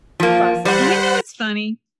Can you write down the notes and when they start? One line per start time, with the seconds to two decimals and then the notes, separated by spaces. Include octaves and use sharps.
0.20 F3 A#3
0.65 G3 C5 F#5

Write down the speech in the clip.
fuss and mess. You know, it's funny.